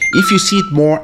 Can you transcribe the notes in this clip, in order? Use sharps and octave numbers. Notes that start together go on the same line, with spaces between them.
C7
F6
E6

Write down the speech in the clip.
if you see it more